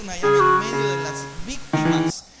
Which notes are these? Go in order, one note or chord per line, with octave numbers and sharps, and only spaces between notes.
C#3 G#4
F#4
C#3
D#3
E3